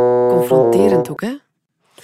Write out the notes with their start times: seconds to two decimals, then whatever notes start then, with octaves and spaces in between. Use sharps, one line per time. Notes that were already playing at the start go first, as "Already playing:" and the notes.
Already playing: B2
0.50 C3
0.64 A#2
0.78 G2
0.91 B2